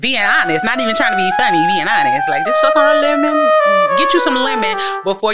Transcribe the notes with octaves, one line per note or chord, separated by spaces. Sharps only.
F#5
E5
F#5
G#5
G#5
G5
D#5
D#5
E5
D#5
D5
C#5
B4
A4
G4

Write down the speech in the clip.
Being honest, not even trying to be funny, being honest. Like just suck on a lemon, get you some lemon before